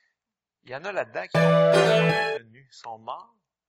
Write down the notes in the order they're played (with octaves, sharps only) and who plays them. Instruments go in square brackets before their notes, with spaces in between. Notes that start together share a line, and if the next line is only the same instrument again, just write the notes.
[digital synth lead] E3 [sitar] D5
[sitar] F2 F4 G4
A3
[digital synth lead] G#5